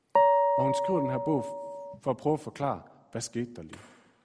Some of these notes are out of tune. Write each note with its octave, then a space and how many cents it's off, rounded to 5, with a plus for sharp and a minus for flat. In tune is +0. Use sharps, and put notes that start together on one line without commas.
C#5 +40 A#5 +10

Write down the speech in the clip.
Og hun skriver den her bog for at prøve at forklare, hvad skete der lige.